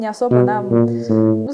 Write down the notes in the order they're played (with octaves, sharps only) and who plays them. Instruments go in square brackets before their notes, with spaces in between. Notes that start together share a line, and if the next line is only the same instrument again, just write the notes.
[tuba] B2
A#2
A2